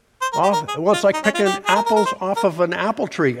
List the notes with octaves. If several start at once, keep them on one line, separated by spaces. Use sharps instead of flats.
C5
A#4
G4
A#4
G#4
F4
D#4
C#4
F4
G4
G#4
A#4
A#4
A#4
C5
A#4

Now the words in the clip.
off, well, it's like picking apples off of an apple tree.